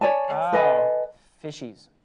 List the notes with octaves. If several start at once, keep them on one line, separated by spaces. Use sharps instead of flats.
C#5 D5 G#5 A5
A4 B4 D#5 G#5